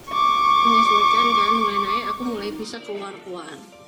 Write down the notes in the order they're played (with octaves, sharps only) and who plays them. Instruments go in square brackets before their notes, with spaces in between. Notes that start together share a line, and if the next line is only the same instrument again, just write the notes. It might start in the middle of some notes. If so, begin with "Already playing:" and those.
[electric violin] C#6 D6